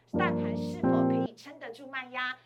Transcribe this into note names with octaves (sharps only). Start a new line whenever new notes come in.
G2 F3 A#3 D4
A#2 F3 C4 G4 A#4